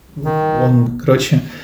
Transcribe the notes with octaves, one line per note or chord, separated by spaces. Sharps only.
D#3